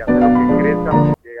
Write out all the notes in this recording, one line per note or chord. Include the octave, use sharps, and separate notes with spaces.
B2 F#3 B3 D4 D5
F5
B5
F3 G#3 D4
D3 F3 A#3 D4 A#5